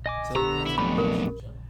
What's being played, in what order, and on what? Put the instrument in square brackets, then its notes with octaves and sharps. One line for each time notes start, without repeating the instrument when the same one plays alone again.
[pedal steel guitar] D#5 G#5 D6
[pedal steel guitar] D3 B3 E6 [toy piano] G4 [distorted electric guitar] A#5
[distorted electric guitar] E4
[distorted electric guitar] B1 F2 [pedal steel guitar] A3 B3 D4 [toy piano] B5
[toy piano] A#4